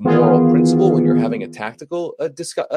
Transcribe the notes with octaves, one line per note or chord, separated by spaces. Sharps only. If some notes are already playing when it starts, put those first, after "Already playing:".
D#3 E3 B3 F4 G#4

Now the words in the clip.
moral principle when you're having a tactical uh, dis-